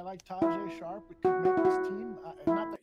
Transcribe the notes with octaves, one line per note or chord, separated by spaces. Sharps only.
E4
F#4
F#4
E4
F#4
E4